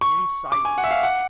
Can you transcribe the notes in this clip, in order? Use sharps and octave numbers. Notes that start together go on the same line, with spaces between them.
C#6
D6
G#5
F#5
E5
F5
F#5